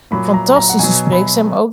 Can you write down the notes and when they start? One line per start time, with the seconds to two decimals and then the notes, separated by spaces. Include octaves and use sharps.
0.11 A#2 F#3 B5
0.34 A#5
0.56 A#5
0.69 F#5
0.79 B2 F#3 G#5
1.12 B5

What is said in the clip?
fantastische spreekstem ook,